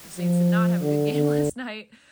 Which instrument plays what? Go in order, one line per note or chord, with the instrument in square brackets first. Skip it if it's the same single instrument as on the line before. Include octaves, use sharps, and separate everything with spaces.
[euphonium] F3
D3
D3